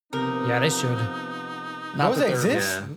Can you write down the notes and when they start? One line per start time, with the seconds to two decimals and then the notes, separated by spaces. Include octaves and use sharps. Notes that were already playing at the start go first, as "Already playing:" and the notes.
0.13 C3 F3 B3 D#4 A#4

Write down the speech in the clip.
Yeah, they should. Not Those that they're- exist? yeah.